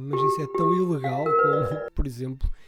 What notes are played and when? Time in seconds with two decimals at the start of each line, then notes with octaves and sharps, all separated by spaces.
0.13 G4
0.55 G4
1.04 F5
1.26 A#4
1.39 B4
1.53 D5
1.71 D5